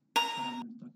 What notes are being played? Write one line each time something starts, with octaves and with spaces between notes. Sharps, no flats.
A#5